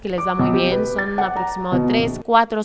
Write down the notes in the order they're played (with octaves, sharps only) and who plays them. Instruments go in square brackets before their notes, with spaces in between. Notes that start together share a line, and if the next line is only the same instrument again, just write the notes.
[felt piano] D6
B1
G4
B4
A6
F#5
A#5
B2
A#1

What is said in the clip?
que les va muy bien, son aproximadamente 3, 4